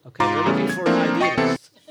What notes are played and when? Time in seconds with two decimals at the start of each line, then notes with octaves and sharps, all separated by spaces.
0.20 G#2 F4 A#5 C6 D6 A6
0.46 C#3 E3 G3 A3 B3 C#4
0.69 G#6
0.86 F3 A3 A#3 C4 D4 A#4
1.20 D#5 G5 C#6 A6 C7 C#7
1.37 C3 E3 B3 C4 E4 A4